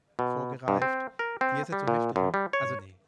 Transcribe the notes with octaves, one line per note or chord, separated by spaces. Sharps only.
B2
G2
C4
A#4
C4
G3
A#2
F#2
G3
C#5